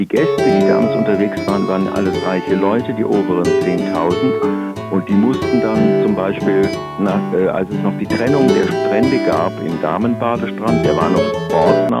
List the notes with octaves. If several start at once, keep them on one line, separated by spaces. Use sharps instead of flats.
C#3 A4 C#5
E4 G4
G3 D4
E4
C#3
G3 D4
E4
C#3 F#4
G3 D4
F#4
G4
C#3 F#4 A4
G3 D4
A2
G3 B3 D4
A2 G4 B4
E4 G4
G3 B3 D4 E4
F#4
A2 F#4 A4
G3 B3 D4
A2 F#4
G3 B3 D4
F#4
D2 E4 G4
D3 G3 B3
D2
D3 G3 B3
E4
D2 F#4
D3 G3 B3
D2
D3 G3 B3
A2
E4
F#4
E4 G4
G3 B3 D4
F#4 A4
A4
A2 E4 G4
G3 B3 D4 E4
G4
A2 F#4
G3 B3 D4
A2
G3 B3 D4
E2 E4 G4
F#4 A4
B2 F#3 A3 D4 G4 B4
A4 C#5
E2 A4 C#5
A4 C#5
C#5
B2 F#3 A3 D4 G4 B4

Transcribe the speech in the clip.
die Gäste, die damals unterwegs waren, waren alles reiche Leute, die oberen 10.000. Und die mussten dann zum Beispiel na, äh, als es noch die Trennung der Strände gab im Damenbadestrand, der war noch ortsnah